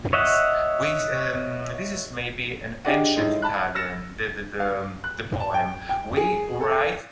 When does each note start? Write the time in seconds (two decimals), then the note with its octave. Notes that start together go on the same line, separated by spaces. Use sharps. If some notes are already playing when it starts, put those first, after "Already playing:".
0.13 C#5 D#5 E5 F#5
2.85 D4 G4 G#4 D5 D#5 F#5
3.16 A2 D#3 G#3 D#4
3.42 A5 B5 F#6
3.75 E6 F6 A6 A#6 C#7 E7
4.60 F5
5.04 F#6
5.40 A5
5.54 G5
5.89 G5
6.17 G#4
6.61 A4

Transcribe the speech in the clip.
P's. We, um, this is maybe an ancient Italian, the, the, the, the poem. We write